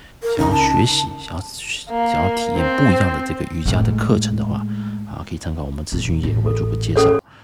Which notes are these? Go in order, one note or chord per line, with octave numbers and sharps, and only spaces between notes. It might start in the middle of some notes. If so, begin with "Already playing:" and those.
A#4
C#2 C#3 C#4 D#4
A5
A#3
C4
A2 G#3
E2 A#2
A1
A4
C#4 A4 C#5